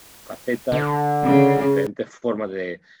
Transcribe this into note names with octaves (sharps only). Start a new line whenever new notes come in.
D3
C#3